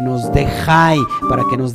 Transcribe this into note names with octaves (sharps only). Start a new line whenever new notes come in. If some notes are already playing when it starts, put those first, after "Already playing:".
Already playing: F5
A2 E3 G3 A#3 D4
A5
A#5
D6
D6
C#3 G3 D4 D6
C#6